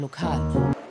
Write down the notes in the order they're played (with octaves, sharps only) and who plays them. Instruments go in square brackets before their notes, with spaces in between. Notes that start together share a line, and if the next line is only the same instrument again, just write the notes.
[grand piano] D#2
C#3 F#3 A#3 C#4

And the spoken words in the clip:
Lokal.